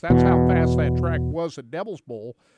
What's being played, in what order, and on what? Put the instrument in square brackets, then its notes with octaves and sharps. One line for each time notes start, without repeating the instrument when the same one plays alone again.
[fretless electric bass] E2 B2